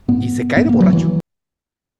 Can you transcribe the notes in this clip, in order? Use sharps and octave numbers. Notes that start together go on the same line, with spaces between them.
G#2 B3
G#2 B3
A#3
F#3
E3